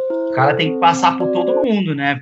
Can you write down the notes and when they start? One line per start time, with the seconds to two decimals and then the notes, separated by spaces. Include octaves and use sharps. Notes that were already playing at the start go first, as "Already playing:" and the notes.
Already playing: C5
0.10 E4
0.38 A4
0.66 C4
0.92 C4
1.20 F#4 D5
1.48 A4 C5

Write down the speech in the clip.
O cara tem que passar por todo mundo, né?